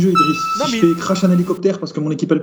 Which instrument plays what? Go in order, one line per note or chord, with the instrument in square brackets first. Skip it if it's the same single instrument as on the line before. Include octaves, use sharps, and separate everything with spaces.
[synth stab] E6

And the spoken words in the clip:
jeu, Idriss Non, Si mais- je fais crash un hélicoptère parce que mon équipe elle